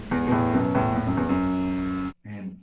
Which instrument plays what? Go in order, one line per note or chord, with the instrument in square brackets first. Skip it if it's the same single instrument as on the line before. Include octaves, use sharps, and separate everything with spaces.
[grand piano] E2
B2
E2 A2
F#2 B2
E2 A2
A2
F#2
E2
F#2